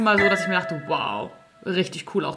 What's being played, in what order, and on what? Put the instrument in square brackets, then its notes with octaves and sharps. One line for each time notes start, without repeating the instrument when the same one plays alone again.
[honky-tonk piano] E5 G#6 A6 B6